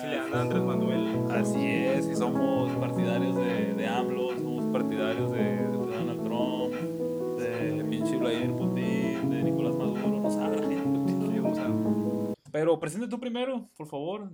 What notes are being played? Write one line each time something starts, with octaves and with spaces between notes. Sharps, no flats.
E4
B2
F#3
A3
E4
B2
G#3
C#4
E3
E3
G#3
C#4
B2
B2
F#3
C#4
B4
G#3
B3
F#4
F#4
D#3
A3
C#4
F#4
B2
G#3
B3
F#4
E3
A3
D#4
B4
E3
B3
F#4
B4
D#3
A3
E4
D#4
B2
F#3
A3
E4
C#3
E3
B3
G#3
G#3
D#4
A4
C#4
C#3
F#3
A3
D#4
A2
G#3
B3